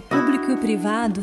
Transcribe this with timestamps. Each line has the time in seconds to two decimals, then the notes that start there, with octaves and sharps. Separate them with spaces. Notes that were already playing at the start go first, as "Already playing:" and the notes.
0.11 D4 E4 F#4 D#5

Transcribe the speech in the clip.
público e o privado